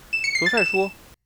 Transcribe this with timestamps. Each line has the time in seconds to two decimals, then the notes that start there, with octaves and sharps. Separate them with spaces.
0.13 E7
0.24 C#7
0.35 C7
0.46 A6
0.57 E7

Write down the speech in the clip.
索帅说